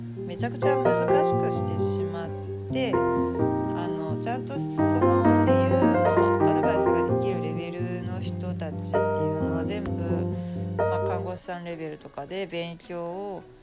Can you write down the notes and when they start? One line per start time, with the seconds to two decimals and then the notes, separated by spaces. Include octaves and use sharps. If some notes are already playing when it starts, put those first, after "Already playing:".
Already playing: A#2
0.16 G3
0.39 A#2
0.62 A#2 G4 C5
0.85 F3 A#4 D#5
1.08 F3 G4 C5
1.32 A#2
1.55 G2
1.78 G3
2.00 G3
2.24 G2
2.47 G3
2.70 C3
2.93 F2 F4 A#4
3.16 F2
3.35 A#4
3.39 A#2 D#4 G4
3.63 G3
3.85 G3
4.09 A#2
4.31 G3
4.55 D#3
4.78 G2 D#4 G4
5.01 G2 C4 F4
5.24 G2 A#3 D#4
5.47 F3 C4
5.71 F3 C4
5.82 A#3 D#4
5.93 G2 C5 F5
6.05 A#4 D#5
6.16 G3 F4 A#4
6.40 D#3 D#4 G4
6.63 F2 A#4 D#5
6.76 G4
6.86 F2 F4 A#4
7.09 A#2 G4 C5
7.33 F3
7.55 F3
7.79 A#2
8.02 G2
8.25 F3
8.48 F3
8.71 G2
8.94 G3 A#4 D#5
9.18 D#3
9.40 F2
9.64 F2
9.86 G2
10.10 F3
10.32 F3
10.55 G2
10.79 G2 A#4 D#5
11.02 G3